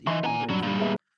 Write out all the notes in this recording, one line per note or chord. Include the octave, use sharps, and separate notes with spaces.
E3 D#4 E5 C6
A#2 B3 G#5 A#5
G2 F#3
A#2 G3
G#3 B3 E5